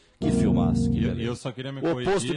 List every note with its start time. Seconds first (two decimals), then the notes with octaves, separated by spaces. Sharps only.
0.21 C#2 F#2 C3 D#3 A#3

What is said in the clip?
Que filmaço, que E eu- beleza. eu só queria me O oposto corrigir.